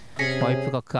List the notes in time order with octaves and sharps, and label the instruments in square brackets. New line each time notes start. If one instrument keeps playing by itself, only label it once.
[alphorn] C3 [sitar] C#4 G#4 [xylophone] A#6 B6 C#7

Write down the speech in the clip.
와이프가 그 네.